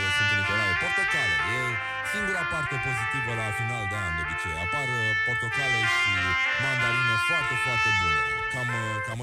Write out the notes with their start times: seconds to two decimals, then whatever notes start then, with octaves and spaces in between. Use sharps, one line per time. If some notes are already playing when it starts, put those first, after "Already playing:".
Already playing: D4
0.45 F4
0.76 G4
1.08 A4
1.40 F4
1.71 C4
2.03 D4
2.35 F4
2.67 G4
2.98 A4
3.29 G4
3.93 F4
4.25 A4
4.56 A4
5.52 G4
5.84 F4
6.16 C4
6.46 D4
6.79 F4
7.42 A4
8.38 A4
8.69 C5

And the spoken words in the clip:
de Sfântul Nicolae, portocale. E singura parte pozitivă la final de an, de obicei. Apar uh, portocale și mandarine foarte, foarte bune. Cam, uh, cam